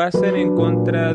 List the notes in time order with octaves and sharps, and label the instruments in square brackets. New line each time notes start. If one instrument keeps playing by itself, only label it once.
[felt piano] F#3 B4
D4
A#2